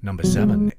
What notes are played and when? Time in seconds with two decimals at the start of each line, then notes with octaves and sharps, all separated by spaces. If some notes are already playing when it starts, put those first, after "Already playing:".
0.24 E1 E2 B2 F#3
0.38 G#3